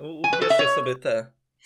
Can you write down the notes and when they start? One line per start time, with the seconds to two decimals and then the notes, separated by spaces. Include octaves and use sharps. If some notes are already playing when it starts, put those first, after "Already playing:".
0.24 G#5
0.33 B4
0.41 A4
0.50 E5
0.59 C#5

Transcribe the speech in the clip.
U- Ubierzcie sobie te